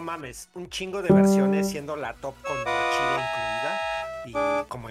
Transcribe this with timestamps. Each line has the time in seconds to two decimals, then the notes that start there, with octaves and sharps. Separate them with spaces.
1.09 G3
2.45 C#5 E6
2.66 F4 B4 D#5 F#5 D6 D#6
3.17 E5 G#5 A#5
4.02 E5
4.35 D4 G#4 D6